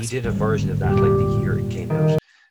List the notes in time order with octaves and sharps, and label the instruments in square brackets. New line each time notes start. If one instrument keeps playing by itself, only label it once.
[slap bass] D1 G#1 [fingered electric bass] G3
[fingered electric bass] F2 [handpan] A#2 G3 G4
[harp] D#3